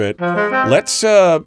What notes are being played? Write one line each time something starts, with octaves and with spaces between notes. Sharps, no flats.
F3
G#3
C4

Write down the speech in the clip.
it. Let's uh